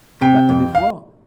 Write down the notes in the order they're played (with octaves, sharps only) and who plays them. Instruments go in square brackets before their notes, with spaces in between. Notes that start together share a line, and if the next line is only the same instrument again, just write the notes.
[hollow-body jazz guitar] C3 [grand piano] G5
[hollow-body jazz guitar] F2
[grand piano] F5